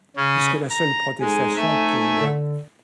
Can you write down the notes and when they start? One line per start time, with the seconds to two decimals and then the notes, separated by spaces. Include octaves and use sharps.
0.16 C#3 C#4
0.70 A#5
1.21 F2 G#3 D#4 G#5
1.57 A3 E5
2.21 D3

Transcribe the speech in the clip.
puisque la seule protestation qu'il